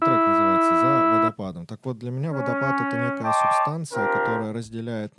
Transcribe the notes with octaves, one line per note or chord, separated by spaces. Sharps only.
E4
C#4
C#5 D#5 G5 A5 C6 D6
C4 D4 F4 G4 A#4